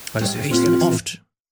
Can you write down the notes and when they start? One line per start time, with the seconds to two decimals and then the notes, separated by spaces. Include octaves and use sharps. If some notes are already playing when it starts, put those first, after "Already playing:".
0.21 G3
0.51 C4 F4
0.81 E3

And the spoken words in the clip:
Weil Das höre ich so oft.